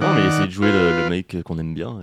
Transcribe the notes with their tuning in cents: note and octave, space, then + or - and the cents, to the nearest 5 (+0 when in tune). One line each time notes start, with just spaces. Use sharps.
D#3 +0 D5 -5 F#5 +0
F4 +0 B4 +0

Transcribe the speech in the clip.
Non, mais essayer de jouer le, le mec qu'on aime bien.